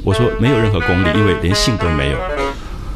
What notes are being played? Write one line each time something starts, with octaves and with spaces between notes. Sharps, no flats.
A3
A3
B3
G#3
A3
G#3
A3
G#3
E3
F#3
D3
C#3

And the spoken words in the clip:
我说没有任何功利，因为连性都没有。